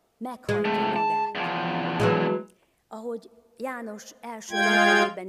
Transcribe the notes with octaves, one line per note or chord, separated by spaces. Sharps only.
G#3
C3 A3
A5
E2 F3
E3 F#3 G#3
G#3 F4 G5 G#6